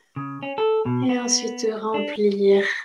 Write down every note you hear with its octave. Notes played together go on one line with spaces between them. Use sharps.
C#3
C#4
A4
B2
B3
D4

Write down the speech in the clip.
Et ensuite te remplir